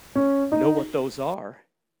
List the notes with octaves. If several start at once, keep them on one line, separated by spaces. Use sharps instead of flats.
C#4
D#4